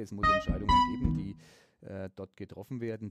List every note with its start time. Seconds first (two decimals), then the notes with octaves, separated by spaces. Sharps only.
0.23 C#4 D#5
0.49 C#4
0.69 B3 B5
1.04 D#3